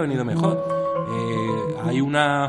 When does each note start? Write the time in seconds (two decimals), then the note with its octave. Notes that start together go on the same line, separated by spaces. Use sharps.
0.10 D3
0.27 E3
0.44 C#5 C#6
0.70 C#5 C#6
0.85 C#6
0.95 E3 C5 C6
1.13 F3
1.30 D#3
1.37 C6
1.47 D3 B4 B5
1.65 D#3
1.82 E3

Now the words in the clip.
venido mejor. Eh, hay una